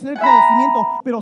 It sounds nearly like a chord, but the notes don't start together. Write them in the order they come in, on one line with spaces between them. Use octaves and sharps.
F#5 G#5 E5 B5 A#5